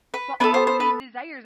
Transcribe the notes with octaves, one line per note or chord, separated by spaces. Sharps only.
B4
B3 D4 A4 B4
C5
C5
B4